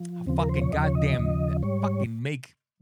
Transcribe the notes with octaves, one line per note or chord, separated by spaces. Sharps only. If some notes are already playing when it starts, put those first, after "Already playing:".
Already playing: F3
D#2 C#3 F3 C4
A#4
C5
C#5
D#2 C#3 F3 D#5
C#5
D#5
D#2 C#3 F3
G#2 G3 C#5